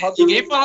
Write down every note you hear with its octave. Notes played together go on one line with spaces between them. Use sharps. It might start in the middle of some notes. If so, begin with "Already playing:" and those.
F4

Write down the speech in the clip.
Rob ninguém fala